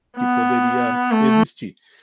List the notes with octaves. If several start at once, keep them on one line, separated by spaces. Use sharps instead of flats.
B3
A3